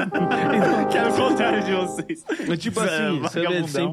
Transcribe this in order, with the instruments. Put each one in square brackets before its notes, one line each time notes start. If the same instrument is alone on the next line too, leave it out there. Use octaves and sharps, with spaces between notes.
[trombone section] G#1 C3 D#3 G#3 C4 G4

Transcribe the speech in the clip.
então Que era o contrário de vocês. é tipo É, assim, você vê vagabundão.